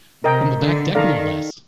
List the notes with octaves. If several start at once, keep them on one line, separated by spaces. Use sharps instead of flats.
C3 A#4 D#5 G5
D3
D#3 A4 D5 F5 A#5